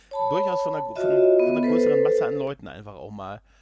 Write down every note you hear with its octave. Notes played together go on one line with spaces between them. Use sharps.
C#5 A5 B5
F4 F#4 C#5 D#5 E5
B3
A4 B4 C5